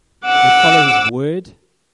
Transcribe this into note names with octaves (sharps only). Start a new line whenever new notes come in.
F#5 D6 E6